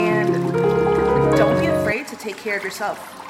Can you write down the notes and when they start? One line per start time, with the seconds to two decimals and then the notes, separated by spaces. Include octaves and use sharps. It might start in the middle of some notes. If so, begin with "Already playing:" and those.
Already playing: F3 F4
0.10 C#3
0.29 F3
0.46 F3
0.54 A#4
0.63 C#2 G#4
0.75 A#4
0.81 C#2
0.86 G#4
0.98 C#2 A#4
1.07 B4
1.15 C#3 A#4
1.24 D#4
1.32 D#3 C#5
1.50 F#2
1.68 D#5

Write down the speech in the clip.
and don't be afraid to take care of yourself.